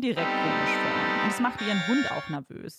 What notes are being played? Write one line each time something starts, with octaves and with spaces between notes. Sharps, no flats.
G3 B3 C4 D#4 G4 A4
C#5 F5 G5 A6 A#6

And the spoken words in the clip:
direkt komisch vor. Und es machte ihren Hund auch nervös.